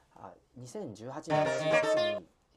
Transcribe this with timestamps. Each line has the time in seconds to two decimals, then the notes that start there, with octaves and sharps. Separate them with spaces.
1.30 D3
1.45 C3 A#4
1.59 D#3
1.71 G#3 A#3 C#5
1.82 D#4 A4
1.97 F4